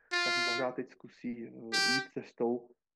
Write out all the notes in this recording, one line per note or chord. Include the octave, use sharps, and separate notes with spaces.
F4
G4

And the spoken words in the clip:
tak možná teď zkusí eh, jít cestou